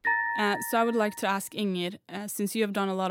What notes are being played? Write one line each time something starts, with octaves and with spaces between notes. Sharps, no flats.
A#5 A6 A#6